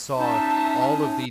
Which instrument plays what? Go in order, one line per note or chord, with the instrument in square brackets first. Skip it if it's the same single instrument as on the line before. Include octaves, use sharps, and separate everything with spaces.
[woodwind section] C#4 D#4 [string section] E5 A5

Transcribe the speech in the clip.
saw all of the